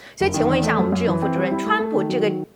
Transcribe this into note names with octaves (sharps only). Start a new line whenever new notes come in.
F#1
D#3
E2
A3
F#2
F#2
E3
C4
G3
E4
A3
A3
D#3
F#3
D#3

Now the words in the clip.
所以请问一下我们智勇副主任，川普这个